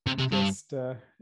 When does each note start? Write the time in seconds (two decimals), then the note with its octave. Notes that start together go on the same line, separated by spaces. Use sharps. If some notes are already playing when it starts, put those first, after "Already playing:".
0.06 C3
0.18 C3
0.32 G2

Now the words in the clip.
just uh,